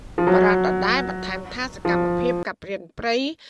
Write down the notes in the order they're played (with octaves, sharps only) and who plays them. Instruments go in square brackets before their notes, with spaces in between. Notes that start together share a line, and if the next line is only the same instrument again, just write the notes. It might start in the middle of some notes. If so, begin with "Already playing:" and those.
[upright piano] F3
F#3
F3